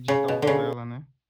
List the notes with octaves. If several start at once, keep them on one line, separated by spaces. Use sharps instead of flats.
C#3
B2
D3
C#3